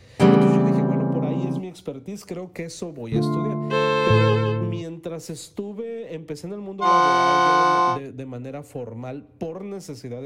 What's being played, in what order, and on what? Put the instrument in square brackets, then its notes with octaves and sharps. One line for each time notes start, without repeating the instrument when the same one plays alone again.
[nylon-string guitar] C#3 E3 G3 A3 B3 C4
[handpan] D3 A3 F4
[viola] A4 C5
[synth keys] A2
[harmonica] F3 F#5 C6